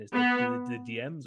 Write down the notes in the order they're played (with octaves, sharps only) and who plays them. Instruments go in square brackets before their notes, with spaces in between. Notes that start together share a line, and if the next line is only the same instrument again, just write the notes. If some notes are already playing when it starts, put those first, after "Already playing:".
[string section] B3